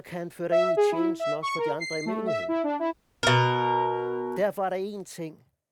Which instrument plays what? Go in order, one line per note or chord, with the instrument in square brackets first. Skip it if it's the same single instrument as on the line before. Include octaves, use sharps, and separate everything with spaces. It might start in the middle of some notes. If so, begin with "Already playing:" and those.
[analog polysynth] E5
G#4
E4
E5
C#6
A#4
C7
A3
E5
E4
D4
E4
[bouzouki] B2 A#4